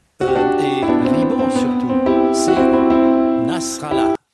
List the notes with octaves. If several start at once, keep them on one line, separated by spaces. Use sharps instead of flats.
F#4
G4
D4 F#4
E4
B3 D4
C4
B3
C4
B3
C4
E4 G4
F#4
C4 E4
C4 E4
C4 E4
E4 G4